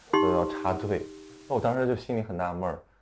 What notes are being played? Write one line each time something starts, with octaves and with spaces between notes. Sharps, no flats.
D#4 G4 C6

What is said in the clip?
呃，要插队。那我当时就心里很纳闷儿，